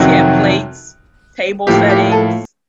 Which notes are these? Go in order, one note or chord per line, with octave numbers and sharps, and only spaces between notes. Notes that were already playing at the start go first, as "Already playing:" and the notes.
Already playing: F2 C3 D#3 F#3 F#4
A2 F3 A#3 G4
G4
A4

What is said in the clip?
She had plates, table settings,